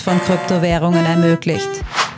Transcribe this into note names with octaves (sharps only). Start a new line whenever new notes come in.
B2 F3 F#3 F4 D5 F5
E4
G4